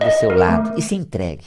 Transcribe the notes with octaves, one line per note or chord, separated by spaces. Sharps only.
D#5
A#4
A3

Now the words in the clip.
do seu lado e se entregue.